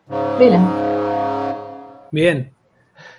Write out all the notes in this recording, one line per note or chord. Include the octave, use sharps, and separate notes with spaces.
G#2 C#3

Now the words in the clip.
Freelance. Bien.